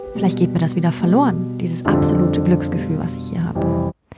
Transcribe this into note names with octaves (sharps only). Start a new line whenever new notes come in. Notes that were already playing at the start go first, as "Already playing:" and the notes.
Already playing: G4 B4
B2 G3
B2 G3
F2 D3 G3 F4 A4
B2 G3
F2 C3 E3 G3 E4 G4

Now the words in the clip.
vielleicht geht mir das wieder verloren, dieses absolute Glücksgefühl, was ich hier habe.